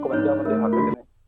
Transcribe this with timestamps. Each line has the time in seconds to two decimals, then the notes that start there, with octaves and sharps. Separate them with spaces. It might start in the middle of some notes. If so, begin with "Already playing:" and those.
Already playing: D4
0.12 G#2 B4 C#5
0.45 A3 A#4
0.73 F4
0.78 D3 F#4